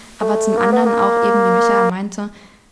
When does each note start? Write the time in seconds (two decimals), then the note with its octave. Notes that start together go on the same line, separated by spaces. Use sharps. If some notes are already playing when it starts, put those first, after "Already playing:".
0.21 A3
0.58 A#3
0.72 B3
0.86 A#3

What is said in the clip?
aber zum anderen auch eben, wie Michael meinte,